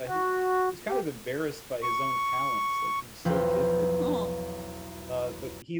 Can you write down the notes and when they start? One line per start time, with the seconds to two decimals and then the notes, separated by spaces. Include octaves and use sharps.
0.08 F#4
0.89 G4
1.83 C#6
3.25 B1 E2 F3 F4 B4 G5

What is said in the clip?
Uh, he, he was kind of embarrassed by his own talents. Like he was so gifted. Oh, Uh, but he